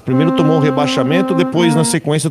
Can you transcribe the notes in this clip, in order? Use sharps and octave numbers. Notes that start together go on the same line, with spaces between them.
C4
C4
A#3